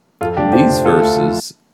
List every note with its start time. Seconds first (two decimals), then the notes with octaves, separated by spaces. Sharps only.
0.21 F2 F4 A4
0.37 F1 D4 G4
0.53 F3 G4 C5
0.70 F1
0.85 D3 F4 A4
1.01 D2
1.17 F3